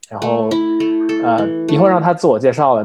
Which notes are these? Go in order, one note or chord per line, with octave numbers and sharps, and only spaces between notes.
A3
E4
A3
A4
E3
A3